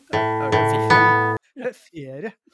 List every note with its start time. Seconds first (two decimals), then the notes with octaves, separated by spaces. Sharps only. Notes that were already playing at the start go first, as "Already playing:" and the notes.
0.13 A2
0.52 A2
0.90 B3